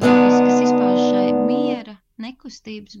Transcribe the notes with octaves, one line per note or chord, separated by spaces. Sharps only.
D3 G#3 B3 D4 D#4